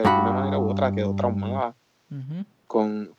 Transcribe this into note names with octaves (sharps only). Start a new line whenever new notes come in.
G2 F#4 F#5 B5